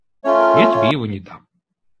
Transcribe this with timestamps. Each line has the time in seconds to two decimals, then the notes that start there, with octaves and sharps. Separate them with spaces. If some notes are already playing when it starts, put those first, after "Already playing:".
0.24 A3 C#4 F4 C#5
0.40 A#4
0.56 A4
0.72 A3 C#4 F4 C#5